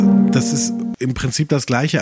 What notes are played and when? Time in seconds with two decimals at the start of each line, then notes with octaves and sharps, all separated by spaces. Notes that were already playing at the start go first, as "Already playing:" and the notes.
Already playing: E2 C#3 G3 A#3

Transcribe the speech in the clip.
das ist im Prinzip das Gleiche.